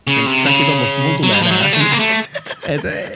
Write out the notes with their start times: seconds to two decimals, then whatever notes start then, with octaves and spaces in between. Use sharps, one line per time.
0.07 C#3
0.26 C3
0.46 C#3
1.23 F#3
1.33 G3
1.42 F3
1.52 F#3
1.60 G3
1.73 A3
1.80 G#3
1.92 A#3
1.99 A3